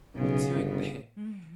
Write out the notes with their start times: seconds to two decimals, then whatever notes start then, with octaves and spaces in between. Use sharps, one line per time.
0.16 B1 C#3 B3
0.52 G1